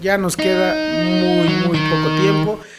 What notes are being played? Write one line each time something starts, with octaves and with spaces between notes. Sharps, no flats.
D#4
F#3
D#3